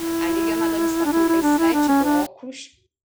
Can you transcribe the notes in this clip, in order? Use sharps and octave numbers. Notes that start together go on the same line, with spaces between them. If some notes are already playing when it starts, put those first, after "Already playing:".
Already playing: E4
D4
E4
E4
D4
E4
D4
C#4
D4